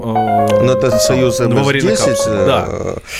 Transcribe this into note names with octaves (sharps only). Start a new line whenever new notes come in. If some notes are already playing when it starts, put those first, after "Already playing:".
F#5
F5
C#5
C5
D#5
C#5
C5
C5
C#5
C#5
C5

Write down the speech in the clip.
Э, ну, это Союз МС-10. Да.